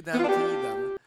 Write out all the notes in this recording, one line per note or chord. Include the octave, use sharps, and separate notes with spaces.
B3
F4
D4
G4